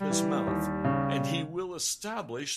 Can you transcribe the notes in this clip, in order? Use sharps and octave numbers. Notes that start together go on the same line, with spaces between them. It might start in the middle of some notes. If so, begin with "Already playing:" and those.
Already playing: G3
E3
D#2
C#3